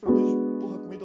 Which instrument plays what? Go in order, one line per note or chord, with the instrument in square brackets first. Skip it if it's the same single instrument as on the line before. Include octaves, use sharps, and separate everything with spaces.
[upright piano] G#3 B3 D4 F#4